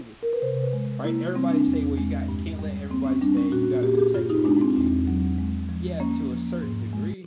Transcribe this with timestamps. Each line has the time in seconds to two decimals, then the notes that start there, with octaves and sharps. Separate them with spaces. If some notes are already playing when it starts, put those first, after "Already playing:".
0.23 A#4
0.33 B4
0.42 C3 C5
0.64 B4
0.73 G#3
1.04 A#3 E4
1.35 G3 C4
1.51 D4
1.67 E2
1.98 G#3
2.29 G2
2.59 G3
2.90 A#3 C4
3.06 C#4
3.21 G3 D4
3.37 C#4
3.52 A#2 F#4
3.83 A#3 G4
3.95 G#4
3.99 G4
4.14 G2 F4
4.30 D#4
4.45 G#3 D4
4.61 C4
4.76 E2
5.07 F#3
5.38 G#3
5.69 F3
6.00 A#3 C#4
6.30 F3
6.62 G#2
6.93 G#3